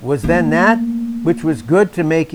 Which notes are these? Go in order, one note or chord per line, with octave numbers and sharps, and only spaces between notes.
A3 A#3